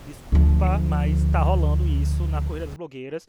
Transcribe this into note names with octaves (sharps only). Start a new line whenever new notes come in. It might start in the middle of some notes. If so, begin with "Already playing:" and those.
D2 F3